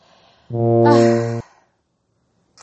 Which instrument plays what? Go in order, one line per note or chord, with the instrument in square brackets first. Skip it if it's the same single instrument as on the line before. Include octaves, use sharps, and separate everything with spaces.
[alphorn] A#2